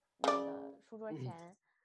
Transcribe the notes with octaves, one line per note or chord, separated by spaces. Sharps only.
C#3 D5